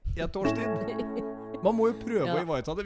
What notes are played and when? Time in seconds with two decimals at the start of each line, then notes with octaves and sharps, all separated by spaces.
0.45 A2 A3 C#4 C#5 A#6 E7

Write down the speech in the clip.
i et års tid. Man må jo prøve Ja. å ivareta det.